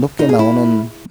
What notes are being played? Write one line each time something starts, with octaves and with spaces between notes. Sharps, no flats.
D#4
G#4
E4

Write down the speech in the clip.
높게 나오는